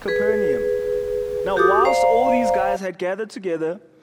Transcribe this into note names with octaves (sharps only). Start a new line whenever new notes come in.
G#4 B4
F#4 G4 A4 D6 D#6
C5 D5 F5 A#5